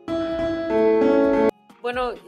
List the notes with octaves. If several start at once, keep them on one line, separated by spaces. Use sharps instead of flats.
E4
E4
A3
C#4
A3